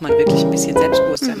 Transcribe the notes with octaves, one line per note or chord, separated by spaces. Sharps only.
A#4
C#3 E3 G3
B4
C5